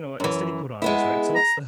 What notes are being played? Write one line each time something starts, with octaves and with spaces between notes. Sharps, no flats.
F#2 E3
G#3 B3 E4
A#5